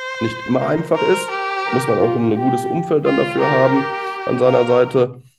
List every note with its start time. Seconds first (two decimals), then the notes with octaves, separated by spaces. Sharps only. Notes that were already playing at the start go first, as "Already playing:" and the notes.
Already playing: C5
0.60 A#4
0.95 A#4 C5
1.31 G4
1.66 A#4
2.00 F4
2.36 G4
3.05 F4
3.40 G4 A#4
3.76 G4
4.45 A#4 F5